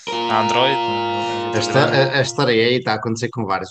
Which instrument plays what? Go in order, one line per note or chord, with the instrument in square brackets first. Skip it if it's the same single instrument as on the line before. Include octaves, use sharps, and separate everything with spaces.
[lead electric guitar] F4 A#4